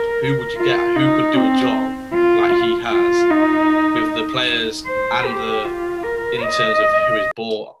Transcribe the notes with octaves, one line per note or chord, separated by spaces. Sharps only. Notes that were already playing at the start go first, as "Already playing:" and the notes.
Already playing: A#4
F4
D#4
C4
F4
F4
D#4
C5
G4
F4
A#4
D#5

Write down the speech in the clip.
who would you get? Who could do a job like he has with the players and the in terms of who is bought?